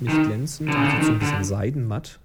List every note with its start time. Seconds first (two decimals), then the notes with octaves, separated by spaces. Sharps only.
0.09 D#3
0.68 D3
0.76 C#3
0.84 D3
0.98 D#3
1.22 D3